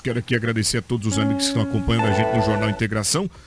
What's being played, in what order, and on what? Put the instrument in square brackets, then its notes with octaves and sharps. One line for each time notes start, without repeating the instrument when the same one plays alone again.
[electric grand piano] C#4
[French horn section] A2 [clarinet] B4 [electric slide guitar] A5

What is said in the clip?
Quero aqui agradecer a todos os amigos que estão acompanhando a gente no Jornal Integração,